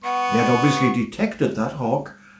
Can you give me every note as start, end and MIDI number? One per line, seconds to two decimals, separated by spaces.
0.04 1.00 59
0.04 0.93 78
0.04 1.00 85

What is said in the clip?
They had obviously detected that hawk